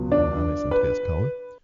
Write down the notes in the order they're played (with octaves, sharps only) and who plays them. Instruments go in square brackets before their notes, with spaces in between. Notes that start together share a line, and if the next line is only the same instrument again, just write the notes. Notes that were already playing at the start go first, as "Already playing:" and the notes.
Already playing: [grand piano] C#2 B2 F#3
D4 D5
B4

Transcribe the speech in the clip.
Mein Name ist Andreas Kaul